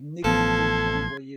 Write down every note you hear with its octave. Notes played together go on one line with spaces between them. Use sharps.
A1 F3 B3 A4 C6 G#6